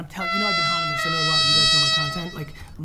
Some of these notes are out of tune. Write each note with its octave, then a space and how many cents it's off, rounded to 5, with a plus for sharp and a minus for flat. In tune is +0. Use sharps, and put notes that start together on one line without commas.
E5 +35
E5 -40